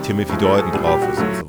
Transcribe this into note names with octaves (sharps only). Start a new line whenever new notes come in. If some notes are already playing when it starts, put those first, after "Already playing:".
Already playing: C3 D#3 G3
A2 F3 G#3
A4
G#4
A#2 G3 G#4
G4
F#4
A2 F#3 A3 F4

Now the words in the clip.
Timothy Dalton drauf ist und so